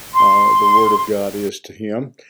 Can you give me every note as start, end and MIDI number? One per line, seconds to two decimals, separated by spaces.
0.13 1.03 84